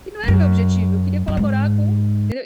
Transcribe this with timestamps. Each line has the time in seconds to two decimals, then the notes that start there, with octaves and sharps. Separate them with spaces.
0.23 G#2
0.28 F#2
1.28 F#2
1.37 G#2